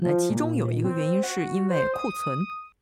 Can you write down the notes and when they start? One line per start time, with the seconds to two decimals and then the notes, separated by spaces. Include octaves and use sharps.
0.01 F3
0.30 A#2
0.84 C4
1.23 F#4
1.70 C5
1.94 D#6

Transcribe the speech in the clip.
那其中有一个原因是因为库存。